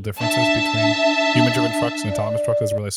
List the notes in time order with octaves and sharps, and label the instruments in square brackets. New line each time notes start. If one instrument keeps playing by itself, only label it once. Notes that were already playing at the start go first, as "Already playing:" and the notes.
[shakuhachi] D4 [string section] E5 A5
[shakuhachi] D5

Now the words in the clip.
differences between human-driven trucks and autonomous trucks as it relates